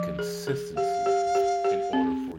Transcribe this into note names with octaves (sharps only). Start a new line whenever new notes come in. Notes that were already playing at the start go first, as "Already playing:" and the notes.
Already playing: F3
G#4
G#4
G4 F5
G4
G4
G4
C4